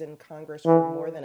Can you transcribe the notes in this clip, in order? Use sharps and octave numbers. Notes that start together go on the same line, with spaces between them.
E3